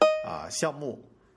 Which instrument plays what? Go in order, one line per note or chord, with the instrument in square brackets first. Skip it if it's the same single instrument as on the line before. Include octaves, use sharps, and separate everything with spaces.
[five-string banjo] D#5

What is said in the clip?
啊项目，